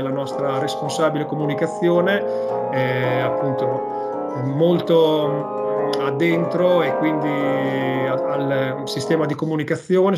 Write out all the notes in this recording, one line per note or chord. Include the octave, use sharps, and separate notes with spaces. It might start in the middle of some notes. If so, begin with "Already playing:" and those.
Already playing: C3 A#3 C4
G#4
D#3 F#3 A3 G4
G#4
G4
D#3 F#3 A#3
D#3 G#3
A#2 F3 A3
B2 F#3 A#3 G#4
A4
D3 F3 G#3 E4
F4
E4
F#4
C3 E3 A3 G#4
G#4 A4
G#4 A4
D3 F#3 A3 A#4
B4
C5
D#3 G#3 C#5
D5
D#5
C3 D#3 G#3 D5
D#5
D#5
D3 G3 A#3
C3 E3 A3 D5
C#5
C5
G4
D#3 G3 A#3
D#4
B3
A#2 G3 A#3 C4
C#4
F#4
F4
C#3 F3 G#3 E4
E4
D#4
F4
E4
D#3 G#3
D3 G3 A#3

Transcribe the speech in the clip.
la nostra responsabile comunicazione, eh, appunto molto addentro e quindi al sistema di comunicazione,